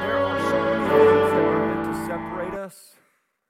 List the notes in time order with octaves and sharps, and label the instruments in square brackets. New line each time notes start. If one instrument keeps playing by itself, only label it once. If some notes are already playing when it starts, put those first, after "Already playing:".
Already playing: [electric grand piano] G2 [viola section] C#4
[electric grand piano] E3 A3 D4
[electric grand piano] G2 [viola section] D3 D4
[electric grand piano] E3 A3 D4